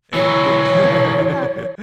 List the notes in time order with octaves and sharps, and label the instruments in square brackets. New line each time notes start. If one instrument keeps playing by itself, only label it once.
[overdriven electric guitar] E3 F#3 [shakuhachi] C#5